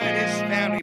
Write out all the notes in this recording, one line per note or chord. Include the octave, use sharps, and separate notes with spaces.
A#2 F3 G#3 A#3 F4